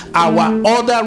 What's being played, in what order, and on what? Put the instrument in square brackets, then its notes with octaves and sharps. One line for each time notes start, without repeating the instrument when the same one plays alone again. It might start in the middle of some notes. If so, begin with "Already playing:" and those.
[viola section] A3